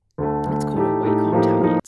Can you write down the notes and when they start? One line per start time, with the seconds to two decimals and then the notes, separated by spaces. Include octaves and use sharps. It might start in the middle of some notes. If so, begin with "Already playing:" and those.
0.18 D2 D3 A3
0.46 D2 D3 A3
0.75 A2 A3 D#4 G4
1.03 A2 A3 D#4 G4
1.32 A2 F3 A#3 D#4 G4
1.60 A2 F3 A#3 D#4